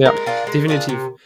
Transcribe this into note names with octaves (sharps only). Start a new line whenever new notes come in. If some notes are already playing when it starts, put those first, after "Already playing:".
G#3 A#4
D4 F4 G#4
G#3
D4 F4 G#4
C3